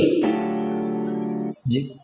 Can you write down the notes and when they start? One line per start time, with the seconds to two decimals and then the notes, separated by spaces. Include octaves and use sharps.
0.23 D3 F#3 A3 F4 G4 A4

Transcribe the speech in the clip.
جی